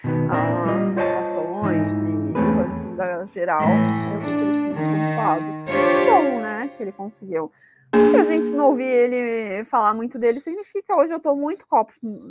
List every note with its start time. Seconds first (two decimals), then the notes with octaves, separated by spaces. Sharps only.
0.04 B2 D#3 B3
0.32 A#2 C4 D4 E4 A#4
0.65 G3 F4 D#5
0.96 F4 C5 C#5 D#5 A5
1.62 G#2 E3 D#4
2.35 E2 A3 C4 C#4 G#4 B4
3.58 A2 E3
4.22 D4
4.74 D#3
5.67 D4 F4 G4 C5 C#5
7.93 A#3 D4 G#4